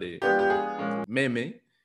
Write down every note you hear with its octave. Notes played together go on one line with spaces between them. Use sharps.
F3 G#3 B3 D4 F4 G4
G4
G#4
A#2 F3 G#3 C#4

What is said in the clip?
de, de meme,